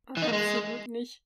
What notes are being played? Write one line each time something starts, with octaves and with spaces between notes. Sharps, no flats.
E3
D#4
A#3
G#3